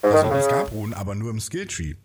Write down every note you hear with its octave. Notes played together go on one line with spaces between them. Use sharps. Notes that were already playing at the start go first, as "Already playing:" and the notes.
G#2
D#3
A2
C#3